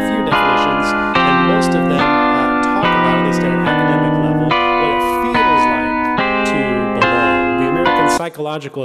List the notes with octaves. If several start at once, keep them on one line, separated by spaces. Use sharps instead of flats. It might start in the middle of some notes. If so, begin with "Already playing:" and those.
Already playing: G#3 C4 D#4 G#4
G#3 D4 F4 G#4 B4
F3 C4 G4 C5
B3 D4 F4
F3 B3 D#4 G4 B4
D#3 B3 D4
B3 F4 B4 D5
B3 D#4 B4
G#3 C4 G4 C5
C4 F4 G#4 C5
B3 D4 F4 B4